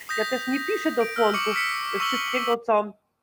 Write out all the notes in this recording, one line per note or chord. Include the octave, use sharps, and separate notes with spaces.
D#6 G6 A#6 B6
D7
E6 F6
C#6 D6 C#7 F#7
F6 B6 C#7
C#6 E6 B6 F#7 G7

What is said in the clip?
Ja też nie piszę do członków wszystkiego, co